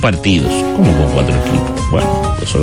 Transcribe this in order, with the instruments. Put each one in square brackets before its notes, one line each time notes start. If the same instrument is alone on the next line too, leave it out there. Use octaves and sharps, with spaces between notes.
[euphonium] C#3
[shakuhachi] C#4 [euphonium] F#4
[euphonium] B2
[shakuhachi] C4
[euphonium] G3 [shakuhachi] G#5